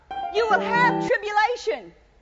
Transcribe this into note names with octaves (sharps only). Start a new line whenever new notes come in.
G5
F5
E5
G3 D5
A5
E3
G5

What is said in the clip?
you will have tribulation